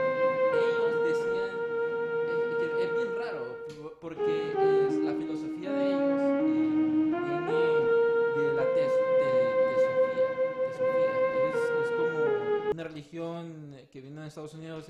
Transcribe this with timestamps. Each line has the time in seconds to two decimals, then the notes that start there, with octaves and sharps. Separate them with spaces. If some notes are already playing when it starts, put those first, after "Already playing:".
Already playing: C5
0.52 A#4
1.26 A#4
4.18 G#4
4.56 G4
4.93 D#4
5.66 C#4
6.39 D#4
7.12 F4
7.49 A#4
7.86 A#4
8.60 C5
10.79 C5
11.53 A#4
12.27 G#4